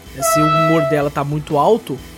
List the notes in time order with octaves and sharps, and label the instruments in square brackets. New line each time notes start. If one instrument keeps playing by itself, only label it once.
[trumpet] E5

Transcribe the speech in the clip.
Se o humor dela tá muito alto,